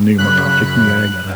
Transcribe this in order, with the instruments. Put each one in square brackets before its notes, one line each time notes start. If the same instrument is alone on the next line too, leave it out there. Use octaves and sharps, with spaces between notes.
[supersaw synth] F#2 C#3 B5 [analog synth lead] F#6